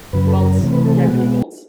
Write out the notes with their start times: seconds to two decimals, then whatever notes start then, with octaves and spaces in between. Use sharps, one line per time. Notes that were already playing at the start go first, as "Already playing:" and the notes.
0.13 F#2 C#3 F#3 B4
0.27 A4
0.37 A#4
0.61 C3 E3 A3 C4
0.72 B4
0.84 A4
0.97 G#4
1.07 B2 G#3 B3 F#4